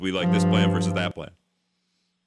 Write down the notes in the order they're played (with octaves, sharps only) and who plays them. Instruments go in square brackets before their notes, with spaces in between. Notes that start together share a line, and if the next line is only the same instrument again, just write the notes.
[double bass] G2 F3